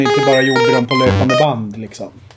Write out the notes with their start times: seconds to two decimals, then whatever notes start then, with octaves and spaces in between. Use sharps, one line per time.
0.05 G#4
0.33 A#6
0.56 A#4
0.91 C6
1.06 G2
1.30 D#5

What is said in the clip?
inte bara gjorde dem på löpande band liksom.